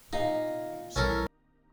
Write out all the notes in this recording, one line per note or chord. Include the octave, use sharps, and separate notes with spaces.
A#2 D#4 F5
B1 E3 G3 C#4 A4 A#4